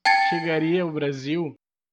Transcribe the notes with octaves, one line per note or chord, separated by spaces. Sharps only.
G5 A5 G#6 A6 C#7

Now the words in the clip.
chegaria ao Brasil